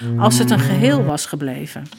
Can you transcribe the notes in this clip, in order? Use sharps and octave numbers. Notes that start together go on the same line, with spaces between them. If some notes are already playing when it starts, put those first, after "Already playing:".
Already playing: A#2
B2
C#3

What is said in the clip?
als het een geheel was gebleven.